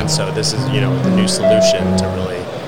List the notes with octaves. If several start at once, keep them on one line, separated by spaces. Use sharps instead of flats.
D#3
C3
F#3
E5
F#2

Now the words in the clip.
and so this is you know the new solution to really